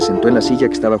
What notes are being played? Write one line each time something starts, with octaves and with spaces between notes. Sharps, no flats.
F4 A4
E4 G4
D4 F4
D4 F4
D4 F4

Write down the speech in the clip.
sentó en la silla que estaba